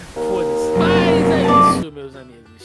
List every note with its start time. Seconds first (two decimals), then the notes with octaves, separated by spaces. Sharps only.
0.16 D#2
0.76 F1 F#2
1.44 D5 A5